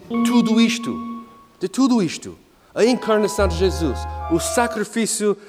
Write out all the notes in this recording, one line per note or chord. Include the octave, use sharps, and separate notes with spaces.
A#3 C#6
C#2 G5 G#5 B5
D#2 G4 C5 F5 G#5
E5 F5 D6